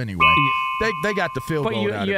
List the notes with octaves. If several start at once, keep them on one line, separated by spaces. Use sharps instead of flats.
C6 D6 C#7 D#7 E7 F#7